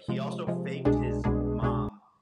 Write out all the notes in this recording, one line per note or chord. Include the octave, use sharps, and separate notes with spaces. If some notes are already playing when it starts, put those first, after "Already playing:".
C3 F3 G#3
C3 F3 G#3
C2 B2 G#3 D4 G#4
C2 B2 G#3 D4 G#4
C2 B2 G#3 D4 G#4